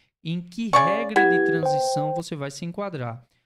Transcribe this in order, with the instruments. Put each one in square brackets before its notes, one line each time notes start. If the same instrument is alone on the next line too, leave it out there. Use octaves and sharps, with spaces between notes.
[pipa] C#3 D5 C#6
[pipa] B3 [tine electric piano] E4 G4 G#6
[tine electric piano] C5 G5